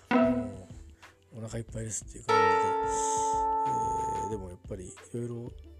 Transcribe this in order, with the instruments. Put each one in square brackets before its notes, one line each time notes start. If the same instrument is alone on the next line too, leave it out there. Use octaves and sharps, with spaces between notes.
[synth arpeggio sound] B3 C4 E5
[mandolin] C#4 A4 A#4 A#5